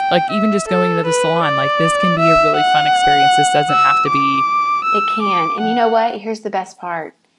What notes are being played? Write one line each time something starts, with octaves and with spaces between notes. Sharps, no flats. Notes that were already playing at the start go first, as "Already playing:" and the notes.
Already playing: G5
E5
A4
B4
D5
E5
F#5
E6
D6
E6
D6
F#5